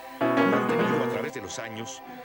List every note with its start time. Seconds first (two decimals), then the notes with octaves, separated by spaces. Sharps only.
0.21 B2 C#4 E4
0.37 A#3 C#4
0.53 B2 G#3 B3
0.69 A#3
0.79 G#3
0.84 B2
0.91 A#3